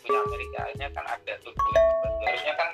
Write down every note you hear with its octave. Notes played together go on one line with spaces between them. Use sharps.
G#4
C#6
E5
F#5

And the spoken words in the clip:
punya Amerika akhirnya kan ada tuh harusnya kan